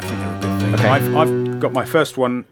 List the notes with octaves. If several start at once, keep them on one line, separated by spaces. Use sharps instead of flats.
F#2
G2
G2
A2
B2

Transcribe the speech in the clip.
think they're a good thing. Okay. I've I've got my first one,